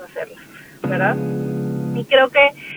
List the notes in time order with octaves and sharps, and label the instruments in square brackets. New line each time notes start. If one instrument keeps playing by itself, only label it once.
[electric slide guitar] C#3 F3 G#3 B3 D4 G#4